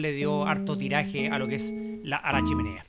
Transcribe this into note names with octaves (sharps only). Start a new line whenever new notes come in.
G3
A3 G#4 C#7
E2 A3 D#4 B5 D#6